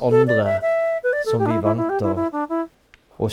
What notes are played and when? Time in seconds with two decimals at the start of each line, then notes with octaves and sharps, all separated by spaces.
0.10 A4
0.27 D5
0.45 E5
0.61 E5
1.03 B4
1.13 D5
1.25 A4
1.39 G4
1.46 D4
1.50 E4
1.63 E4
1.77 E4
1.89 G4
2.03 E4
2.15 E4
2.32 D4
2.49 E4